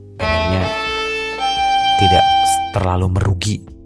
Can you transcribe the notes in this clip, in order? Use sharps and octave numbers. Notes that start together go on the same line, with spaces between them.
A3
A4
G5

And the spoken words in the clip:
pengennya tidak terlalu merugi.